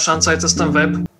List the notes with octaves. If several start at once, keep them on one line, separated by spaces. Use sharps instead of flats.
F2
D3 F3